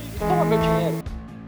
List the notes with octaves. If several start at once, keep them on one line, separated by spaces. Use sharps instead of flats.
E3 G#3
A3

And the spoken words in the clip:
e toma meu dinheiro.